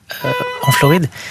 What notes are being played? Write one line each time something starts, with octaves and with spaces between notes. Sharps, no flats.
B4
B5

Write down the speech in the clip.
euh, en Floride,